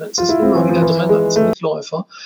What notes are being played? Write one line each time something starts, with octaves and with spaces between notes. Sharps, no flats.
F4
E4
C4
E3
F3
E3
G#3
A3